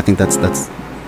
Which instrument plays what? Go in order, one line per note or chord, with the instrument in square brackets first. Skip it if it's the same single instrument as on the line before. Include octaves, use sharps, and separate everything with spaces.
[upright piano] C#3 [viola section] F3 G#3 C4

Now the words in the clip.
think that's that's